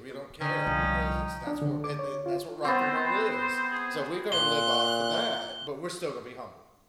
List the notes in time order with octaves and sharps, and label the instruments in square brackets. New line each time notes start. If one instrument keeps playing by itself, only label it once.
[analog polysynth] D3 [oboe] C#4 [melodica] D#4 G5
[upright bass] C2 [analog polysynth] F3
[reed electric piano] D4
D3
D6
C#5
F4
[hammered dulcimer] B3 C4 [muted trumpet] C5
[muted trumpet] G#4
[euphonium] A#2 [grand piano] C6 [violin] F#6 [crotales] G7